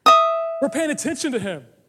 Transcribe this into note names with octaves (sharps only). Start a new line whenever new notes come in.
E5 D#6